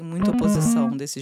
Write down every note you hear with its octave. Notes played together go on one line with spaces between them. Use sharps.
G#3
B3
G#3
D#3
A#3